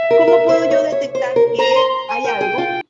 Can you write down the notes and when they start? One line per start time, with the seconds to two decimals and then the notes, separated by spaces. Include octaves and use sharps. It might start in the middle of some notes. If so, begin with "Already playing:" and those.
Already playing: E5
0.11 A#4
0.28 A#4
0.49 C5
0.71 C#5
0.92 C#5
1.15 C5
1.36 A#4
1.58 C5 A#5
1.75 C6
2.08 G#5
2.24 A#4 G5
2.41 G#4
2.58 F4